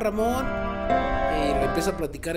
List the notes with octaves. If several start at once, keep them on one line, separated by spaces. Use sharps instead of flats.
G3 A#3 E4
C4 C#5 F5
G4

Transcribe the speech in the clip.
Ramón, y le empieza a platicar